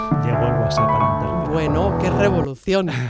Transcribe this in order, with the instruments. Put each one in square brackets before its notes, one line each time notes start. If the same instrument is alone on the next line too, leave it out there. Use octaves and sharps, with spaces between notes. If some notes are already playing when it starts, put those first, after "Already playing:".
Already playing: [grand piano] A3 D6
D3
D2
D2
A3 C#6
B5
D2 C#6
D2
D2
E1
E2
B2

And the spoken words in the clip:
llegó el WhatsApp a la Antártida. Bueno, qué revolución.